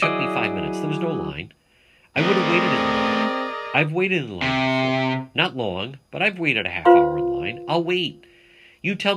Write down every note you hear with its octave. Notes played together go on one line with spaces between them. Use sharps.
F#3 E4 G#4 D5 D#5
A3 C4 G#4 A#4 B4 D5 D#5
C3
F4 B4 C5 F5 C6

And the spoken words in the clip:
took me five minutes. There was no line. I would have waited in line. I've waited in line before. Not long, but I've waited a half hour in line. I'll wait. You tell